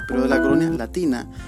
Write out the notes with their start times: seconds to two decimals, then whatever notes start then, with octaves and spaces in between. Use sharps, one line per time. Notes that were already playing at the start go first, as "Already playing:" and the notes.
Already playing: G6
0.12 B3
0.32 E4 F#6
0.50 E3